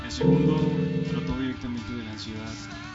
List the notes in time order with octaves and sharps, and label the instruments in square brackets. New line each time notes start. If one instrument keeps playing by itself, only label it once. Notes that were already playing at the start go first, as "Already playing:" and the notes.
[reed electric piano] D3 E3 F#3 C4 A4 A#4